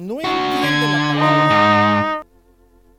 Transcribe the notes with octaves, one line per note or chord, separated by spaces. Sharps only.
D4 F#4
D3 G#6
D#4
G#2